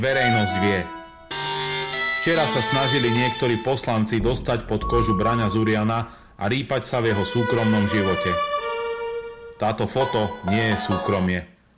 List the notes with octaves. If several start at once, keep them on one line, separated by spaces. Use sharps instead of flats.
F#5
E4
G4 A#5
E5
A3
A4
A5
E1
A1 A#4 C#6
B4
D5
A#4
B4
F5
B3
C#5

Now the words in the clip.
verejnosť vie. Včera sa snažili niektorí poslanci dostať pod kožu Braňa Zuriana a rýpať sa v jeho súkromnom živote. Táto foto nie je súkromie.